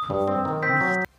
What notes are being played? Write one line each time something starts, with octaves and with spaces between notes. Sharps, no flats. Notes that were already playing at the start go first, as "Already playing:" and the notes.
Already playing: D#6
G2
C4
D#3
C4 G6 B6
F#3